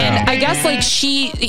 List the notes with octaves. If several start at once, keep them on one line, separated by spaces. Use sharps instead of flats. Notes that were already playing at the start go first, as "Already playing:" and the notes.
G#2
C4
D3
B3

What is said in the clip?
And I guess like she,